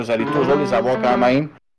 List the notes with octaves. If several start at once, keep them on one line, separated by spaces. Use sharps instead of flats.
C#3
D3
E3
F#3
G3
B2 A3
G3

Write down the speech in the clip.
Vous allez toujours les avoir quand même.